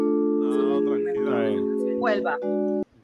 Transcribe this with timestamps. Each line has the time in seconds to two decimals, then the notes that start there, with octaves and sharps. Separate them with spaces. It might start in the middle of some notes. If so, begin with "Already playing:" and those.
Already playing: A3 D4 F4 A4
0.52 G#4
1.16 A3 C#4 F#4
1.79 B4
2.42 G#3 D4 F#4 D5